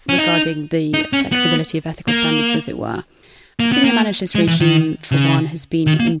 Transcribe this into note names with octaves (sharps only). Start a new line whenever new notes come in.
C#4
D#4
D#4
C#4
B3
A#3
A#3
B3
A#3
G#3
E3
D#3
C#3
D#3
A#3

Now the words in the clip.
regarding the flexibility of ethical standards, as it were, senior managers regime, for one, has been in